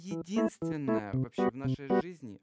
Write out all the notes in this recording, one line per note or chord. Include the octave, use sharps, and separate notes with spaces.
E3
A3 E4
E3
A3 E4
C3
G3 B3 F#4
C3
G3 B3 F#4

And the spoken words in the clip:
единственное вообще в нашей жизни,